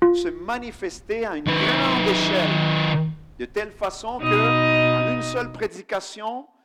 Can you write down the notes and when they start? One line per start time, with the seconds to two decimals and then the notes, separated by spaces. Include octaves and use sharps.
0.02 F4
1.48 D#3 B4
4.20 B2 D#4 D#5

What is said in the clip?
se manifester à une grande échelle, de telle façon que, en une seule prédication